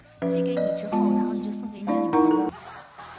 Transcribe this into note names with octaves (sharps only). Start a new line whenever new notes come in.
F3 C#4 B4 E5
D5 D#5
G#3 B3 F4 A5
A3 C4 D4 E4 D5
D#4 E4 A#4 F#5 A#5 C#6
A4